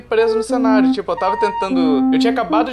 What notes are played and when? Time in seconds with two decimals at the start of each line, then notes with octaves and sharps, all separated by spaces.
0.17 A4
0.49 C4
1.17 A#5
1.70 C4
2.50 D#4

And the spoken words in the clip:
preso no cenário. Tipo, eu tava tentando. Eu tinha acabado